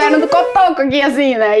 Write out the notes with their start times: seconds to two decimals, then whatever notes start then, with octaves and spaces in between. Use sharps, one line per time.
0.01 G#4
0.10 C5
0.19 A4
0.28 C#5
0.37 B4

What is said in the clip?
era no cotoco aqui, assim, né?